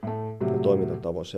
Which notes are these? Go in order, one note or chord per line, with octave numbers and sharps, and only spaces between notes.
A2 A3
A2 C3 F#3 G3